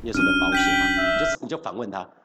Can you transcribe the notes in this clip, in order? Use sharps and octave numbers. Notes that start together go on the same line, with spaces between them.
F#3 C#4 D4 F6 D#7
G5 G6 B6 F#7
E5